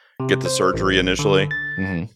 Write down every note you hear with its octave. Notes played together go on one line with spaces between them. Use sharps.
C3
C5
A1
D3
A6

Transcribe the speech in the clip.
get the surgery initially mm-hmm.